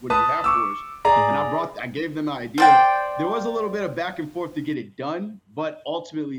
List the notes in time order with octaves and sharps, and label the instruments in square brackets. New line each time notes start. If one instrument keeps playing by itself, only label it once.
[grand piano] B4 A5 D#6
C#6 D6 E6
G#4 D5 A#5
[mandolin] C5 D5 G5